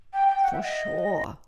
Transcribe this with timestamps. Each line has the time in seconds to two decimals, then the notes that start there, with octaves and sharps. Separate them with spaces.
0.13 G5
0.28 G5
0.43 F#5
0.52 E5
0.63 D#5